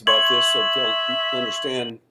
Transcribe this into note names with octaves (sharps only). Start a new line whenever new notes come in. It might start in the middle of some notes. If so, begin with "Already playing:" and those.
E5 C6 C#6 G#6 F#7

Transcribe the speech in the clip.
about this so they'll understand